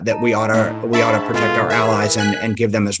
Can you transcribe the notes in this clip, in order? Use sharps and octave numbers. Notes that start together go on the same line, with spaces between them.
D#4 A5 A#5
A2
G#2 D4 E5 A5 B5 C#6
B2 G#3 F4 A4 F5
E3 G#4 A#4 E5
G#5 F#6 B6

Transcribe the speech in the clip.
that we ought to we ought to protect our allies and and give them as